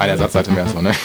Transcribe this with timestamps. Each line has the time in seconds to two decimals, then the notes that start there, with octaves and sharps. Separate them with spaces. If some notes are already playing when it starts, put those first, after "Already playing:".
0.19 D#2 D#3
0.35 F2 F3
0.50 G2 G3
0.66 A2 A3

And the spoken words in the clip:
eine Ersatzseite mehr so, ne?